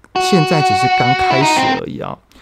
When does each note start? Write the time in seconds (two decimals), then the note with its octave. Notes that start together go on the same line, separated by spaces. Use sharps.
0.16 F#4
1.31 E4
1.42 D#4
1.57 C4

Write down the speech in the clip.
现在只是刚开始而已啊！